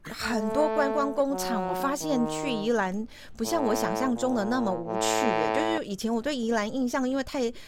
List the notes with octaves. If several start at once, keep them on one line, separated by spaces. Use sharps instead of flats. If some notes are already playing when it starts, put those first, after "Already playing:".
A3
F#3
D#3
A2
A#2
A2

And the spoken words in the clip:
很多观光工厂，我发现去宜兰不像我想象中的那么无趣，哎，就是以前我对宜兰印象，因为太